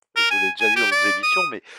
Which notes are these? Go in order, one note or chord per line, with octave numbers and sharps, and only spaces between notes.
A#4
G#5
G#5
G4
D5
D#6